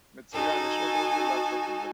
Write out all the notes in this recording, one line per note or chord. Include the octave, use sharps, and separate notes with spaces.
D#4 F#4 A4 G#5